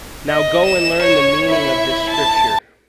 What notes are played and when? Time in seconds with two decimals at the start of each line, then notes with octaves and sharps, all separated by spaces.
0.28 D#5
0.65 E7
1.02 C#5
1.48 E4 E5
2.09 A5